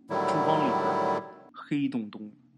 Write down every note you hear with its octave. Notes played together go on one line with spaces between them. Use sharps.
A2 D3 D#3 F#3 G3 E4